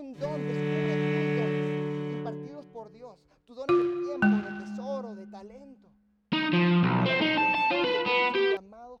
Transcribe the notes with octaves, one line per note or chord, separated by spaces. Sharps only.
D3 F#3
F4
G#3
D#4
F3
B1
C4
D#4
A5
A5
F4
B4
B3
G4